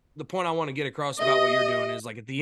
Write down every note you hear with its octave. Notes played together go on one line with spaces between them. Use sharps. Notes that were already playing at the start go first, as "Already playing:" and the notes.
G4 D#5 E5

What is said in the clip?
the point I want to get across about what you're doing is like at the